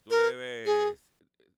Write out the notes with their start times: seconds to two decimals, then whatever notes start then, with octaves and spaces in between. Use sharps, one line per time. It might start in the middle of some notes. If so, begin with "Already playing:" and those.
0.11 A#4
0.66 G#4